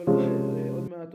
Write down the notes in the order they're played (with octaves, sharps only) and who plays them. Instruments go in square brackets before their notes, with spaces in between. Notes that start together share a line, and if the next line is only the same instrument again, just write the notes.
[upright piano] C3 F3 G#3 C#4 F4